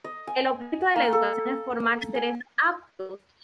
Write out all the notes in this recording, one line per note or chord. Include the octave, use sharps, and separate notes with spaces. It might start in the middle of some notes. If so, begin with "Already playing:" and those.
D#5
G#5
A#3
A4
G#5